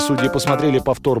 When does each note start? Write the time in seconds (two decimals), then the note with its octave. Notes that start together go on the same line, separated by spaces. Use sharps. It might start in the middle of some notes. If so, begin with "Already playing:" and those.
Already playing: D4
0.18 F3
0.47 D3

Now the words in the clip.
судьи посмотрели повтор